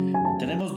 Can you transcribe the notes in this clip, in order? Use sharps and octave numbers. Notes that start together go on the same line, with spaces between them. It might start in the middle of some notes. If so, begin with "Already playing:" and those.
Already playing: C#3 F#3
G#5
A5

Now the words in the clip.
tenemos